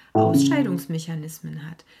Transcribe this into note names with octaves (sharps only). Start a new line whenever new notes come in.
A2
E3
C#3